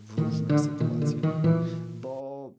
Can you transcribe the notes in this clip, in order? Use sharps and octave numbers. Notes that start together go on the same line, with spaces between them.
A2 D#3
D3
A#2 D#3
D3
D#3
A#2 E3